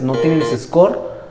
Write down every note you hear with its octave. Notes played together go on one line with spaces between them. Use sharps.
A#2 A#4
A#2 F4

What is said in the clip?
¿No tienen ese score?